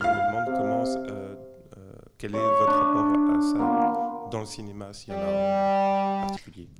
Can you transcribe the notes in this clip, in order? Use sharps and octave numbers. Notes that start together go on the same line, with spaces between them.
F5 F6
C3
C#5 E5
D4
A#3 B3 F4
G3